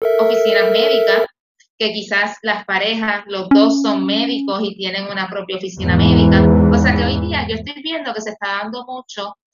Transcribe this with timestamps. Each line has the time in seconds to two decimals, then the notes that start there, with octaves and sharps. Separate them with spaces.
0.02 A4 A#4 E5
3.51 C#4
5.79 E2 G#2 E3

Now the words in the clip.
oficinas médicas, que quizás las parejas, los dos son médicos y tienen una propia oficina médica. O sea que hoy día yo estoy viendo que se está dando mucho